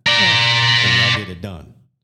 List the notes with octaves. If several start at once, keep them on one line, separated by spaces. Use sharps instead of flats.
A#4 D5